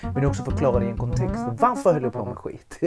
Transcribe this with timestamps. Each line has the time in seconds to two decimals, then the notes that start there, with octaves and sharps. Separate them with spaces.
0.03 F#2 A#3
0.15 B3
0.27 G2 C#4
0.38 B3
0.50 F#2 G3
0.59 A#3
0.69 G3
0.74 G2
0.97 A#2
1.10 B2 E3
1.18 F#3
1.27 D3 G3
1.35 A#3
1.44 B3
1.59 C#4
1.75 C#4
1.91 B3
2.02 A#3
2.14 B2
2.26 B2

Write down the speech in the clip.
Men också förklara det i en kontext. Varför höll jag på med skit?